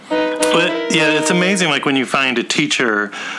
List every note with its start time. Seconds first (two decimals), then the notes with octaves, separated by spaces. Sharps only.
0.11 D#4 B4
0.40 D#4 B4
0.69 E4 A#4
0.98 D#4